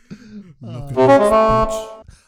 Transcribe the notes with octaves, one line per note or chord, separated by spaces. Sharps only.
C3
C#4
G#3
A3